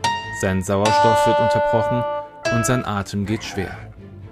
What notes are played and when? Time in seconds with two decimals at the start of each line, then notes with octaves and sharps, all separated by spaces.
0.04 A#5
0.85 D4
2.45 E4